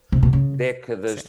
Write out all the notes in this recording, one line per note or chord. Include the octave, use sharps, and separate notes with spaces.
C3
B2
C#3